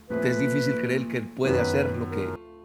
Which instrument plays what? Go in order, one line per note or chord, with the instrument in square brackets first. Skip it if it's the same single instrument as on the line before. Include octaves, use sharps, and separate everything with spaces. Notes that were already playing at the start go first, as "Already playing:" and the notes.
[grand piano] A#2 F3 A3 [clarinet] B4
[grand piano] F#2 D#3 F#3 B3 [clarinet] B4
[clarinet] A#4